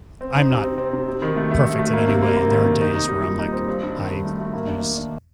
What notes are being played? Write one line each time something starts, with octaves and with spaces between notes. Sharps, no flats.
C4
D#4
C3
C4
C4
C3
C3
D#3
A3
A3
A3
A3
A#3
C3
A#3
A#3
D#3
C3
D#4
D#4
G3
A#2
D#4
C4
G2
G2
D#3
G2
A3
A3
A#3
D4
D#3
D4